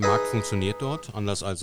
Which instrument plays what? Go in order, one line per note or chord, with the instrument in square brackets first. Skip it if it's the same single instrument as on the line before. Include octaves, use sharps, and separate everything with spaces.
[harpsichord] D#4 G#4 B4 D#5 E5